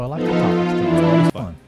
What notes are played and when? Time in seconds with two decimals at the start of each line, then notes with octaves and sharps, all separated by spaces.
0.12 F3 B3 D#4 F4 A4
0.45 F4
0.81 E3 D4 E4